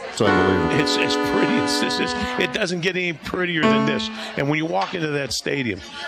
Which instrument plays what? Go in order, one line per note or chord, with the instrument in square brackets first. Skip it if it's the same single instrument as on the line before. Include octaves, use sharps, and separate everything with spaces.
[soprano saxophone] B3 [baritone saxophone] D4 [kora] F4 F#4 A4 [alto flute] G#4
[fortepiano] A3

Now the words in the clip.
It's unbelievable. It's as pretty as this is. It doesn't get any prettier than this. And when you walk into that stadium,